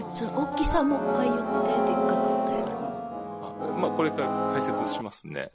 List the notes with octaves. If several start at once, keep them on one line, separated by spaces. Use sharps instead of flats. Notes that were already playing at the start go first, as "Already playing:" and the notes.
Already playing: F2 D3 F3
C#4
D4
D#4
E2 C#3 F#3 A3 D4
C#4
C#4
C4
C#4
C4
A#3
B3
A#3
G#2 E3 G#3
C4
B3
C4
C#4
D4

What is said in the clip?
え、その大きさもう一回言って、でっかかったやつの。あまあこれから解説しますね。